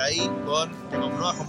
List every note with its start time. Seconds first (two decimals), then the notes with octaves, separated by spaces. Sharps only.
0.18 C3 G3 B3 D4
0.92 C3 G3 B3 D4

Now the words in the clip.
ahí con, te conformabas con,